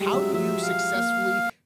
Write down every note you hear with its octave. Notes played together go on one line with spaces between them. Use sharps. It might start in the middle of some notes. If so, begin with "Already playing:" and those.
Already playing: G3 G#3
F#3 E5
F3 E5
F5
A#3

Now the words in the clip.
How do you successfully